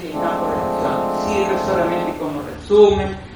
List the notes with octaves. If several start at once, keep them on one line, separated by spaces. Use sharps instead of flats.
F3 G#3 A3 C4 D4